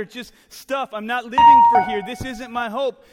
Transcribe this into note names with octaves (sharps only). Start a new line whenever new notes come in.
A#5
F#5